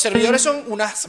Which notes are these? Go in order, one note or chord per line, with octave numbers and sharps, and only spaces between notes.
A#3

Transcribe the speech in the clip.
servidores son unas